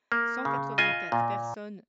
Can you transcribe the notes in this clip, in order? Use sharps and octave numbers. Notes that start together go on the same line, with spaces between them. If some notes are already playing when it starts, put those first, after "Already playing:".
A#3
C#3
F4 D#5 G#5
A#2